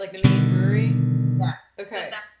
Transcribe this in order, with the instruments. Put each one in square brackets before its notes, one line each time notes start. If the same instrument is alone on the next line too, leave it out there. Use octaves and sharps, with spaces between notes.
[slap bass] B2 D3 D#3 G3